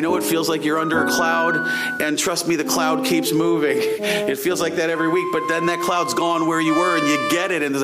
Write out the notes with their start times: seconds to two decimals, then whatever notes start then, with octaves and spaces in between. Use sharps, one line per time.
0.08 G#3 D4 D#4
0.77 D#6
0.93 B3 C#4 F#4 F#6
2.62 C4
3.26 A4
3.63 A4
3.99 G#3
4.46 G2
4.95 C6
6.66 D5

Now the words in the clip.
know it feels like you're under a cloud, and trust me, the cloud keeps moving. It feels like that every week, but then that cloud's gone where you were and you get it, and it's